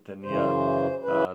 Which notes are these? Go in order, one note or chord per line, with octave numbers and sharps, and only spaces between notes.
F#2 C#3 E3 C5
C#3 E3 B4